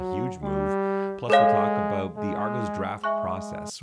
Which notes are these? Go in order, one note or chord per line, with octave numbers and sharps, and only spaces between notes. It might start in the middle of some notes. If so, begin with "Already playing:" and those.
Already playing: F#3
G3
G#3 A4 C#5 F5
G#3
G#3 E5 G#5 C#6 F#6